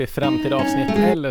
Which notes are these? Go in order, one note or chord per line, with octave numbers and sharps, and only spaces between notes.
D#4
C#4
A3
G#3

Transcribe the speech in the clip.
i framtida avsnitt eller